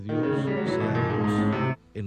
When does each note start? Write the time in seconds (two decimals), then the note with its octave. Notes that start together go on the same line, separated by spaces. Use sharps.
0.09 D#3
0.23 C#3
0.38 C#3
0.47 G3
0.57 F#3
0.67 E3
0.80 B2
0.95 A#2
1.10 G#2
1.24 G#2
1.38 A2
1.52 C3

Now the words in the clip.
Dios sea Dios en